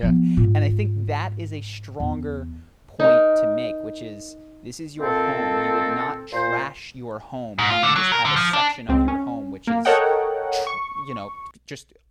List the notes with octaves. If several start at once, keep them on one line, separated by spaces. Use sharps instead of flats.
F3 B3
G#2 F4
E2
D#4 A#4
A#2 D#3 C4 A4
A#2 C5
G#2
F4
D3
F#3
A#4
D3
F3
D4
C#2 C4
C#4
A#3
A4 A#4 C#5 D#5 F#5 G5
C#6